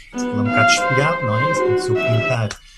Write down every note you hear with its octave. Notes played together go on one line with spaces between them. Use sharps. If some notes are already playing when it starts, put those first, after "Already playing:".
B3
F5
C5
C5
F#4
E5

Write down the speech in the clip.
Aquilo é um bocado espelhado, não é? se eu pintar